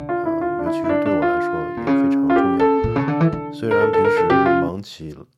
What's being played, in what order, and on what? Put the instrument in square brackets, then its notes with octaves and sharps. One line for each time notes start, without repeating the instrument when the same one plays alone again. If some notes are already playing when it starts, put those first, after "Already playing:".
Already playing: [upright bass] D3
[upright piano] F4
E4
F4
D4
E4
E4
D4
D4
F4
[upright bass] A#2
C#3
[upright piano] F4
G4
A4
[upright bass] A#2
C#3
D3
E3
D3
[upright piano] A#4
A4
A4
A#4
A4
[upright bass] C#3 [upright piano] G4
[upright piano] F4